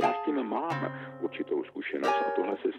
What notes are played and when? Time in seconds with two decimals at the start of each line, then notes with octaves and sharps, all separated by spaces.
0.01 G#4 F5 G5 A5
0.70 C#3 C4
2.04 G4 A#4 C5 C#5 G#5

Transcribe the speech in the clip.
Já s tím mám určitou zkušenost a tohle se